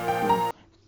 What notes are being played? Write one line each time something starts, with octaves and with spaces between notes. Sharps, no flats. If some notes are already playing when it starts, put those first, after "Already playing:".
Already playing: A#2 F3 A#3
G5
A#5